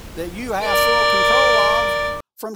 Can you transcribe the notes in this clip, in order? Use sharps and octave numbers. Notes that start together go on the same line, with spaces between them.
A#4 D5